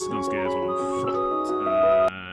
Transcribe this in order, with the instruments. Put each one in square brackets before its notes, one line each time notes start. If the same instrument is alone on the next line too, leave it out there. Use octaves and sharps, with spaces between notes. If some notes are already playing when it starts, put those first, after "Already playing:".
Already playing: [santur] F#3 G#4 [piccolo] C#6
[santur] C#4
C#5
[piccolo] A#5
[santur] G#4 [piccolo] B5
[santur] F#3
[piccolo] D#6
[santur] C#4
[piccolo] C#6
[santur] C#5
[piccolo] E6
[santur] B4 [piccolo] D#6
[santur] D#4
F#4
E5
B4